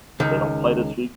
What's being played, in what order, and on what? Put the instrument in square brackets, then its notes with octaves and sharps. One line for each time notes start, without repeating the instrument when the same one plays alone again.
[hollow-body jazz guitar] C#2 D#3